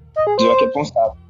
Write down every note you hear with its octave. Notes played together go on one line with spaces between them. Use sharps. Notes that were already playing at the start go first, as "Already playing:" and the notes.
D#5
G#4
C5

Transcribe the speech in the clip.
de à quel point ça a